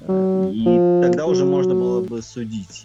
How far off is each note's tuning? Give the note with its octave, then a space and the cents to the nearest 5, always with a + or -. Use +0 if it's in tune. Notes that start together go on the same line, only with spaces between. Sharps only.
F#3 +35
F3 +10
F#3 -5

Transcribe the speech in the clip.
Э, И тогда уже можно было бы судить.